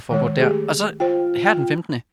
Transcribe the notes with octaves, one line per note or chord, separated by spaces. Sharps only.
D#3 G#3 C#5
A3 G4 G#4
F4 C5 G5
G5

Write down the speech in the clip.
foregår der. Og så her den 15.